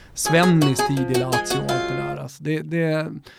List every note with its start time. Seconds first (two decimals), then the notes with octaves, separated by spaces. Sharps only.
0.25 F#2 G#4 G#5
0.43 G#4 G#5
0.61 F#2 F#4 F#5
0.79 G#4 G#5
0.97 F3
1.14 F#4 F#5
1.32 G#3 G#4 G#5
1.50 F#4 F#5
1.68 F#2 F4 F5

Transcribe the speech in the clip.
Svennis tid i Lazio och allt det där. Alltså det, det,